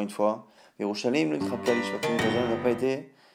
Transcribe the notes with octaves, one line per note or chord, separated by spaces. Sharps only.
G2
G3 B4 A#5
D#3 A5
G1 A#2 B3 G5 A#6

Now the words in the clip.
une fois, Yerushalayim, le Shvatim, Jérusalem n'a pas été